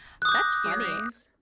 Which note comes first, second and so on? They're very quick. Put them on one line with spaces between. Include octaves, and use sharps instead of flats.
F#6 D#6 D6 G6 A#6